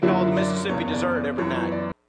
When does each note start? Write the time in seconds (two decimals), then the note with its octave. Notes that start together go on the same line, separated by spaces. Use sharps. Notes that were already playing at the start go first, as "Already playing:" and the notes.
0.02 F#2 D3 F#3 A#3 E4 E5
0.37 D5
0.69 F#1 E2 C#3 C#5
0.93 D5
1.15 D5
1.38 F#2 E3 B3 C#5
1.72 D5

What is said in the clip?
call the Mississippi dessert every night,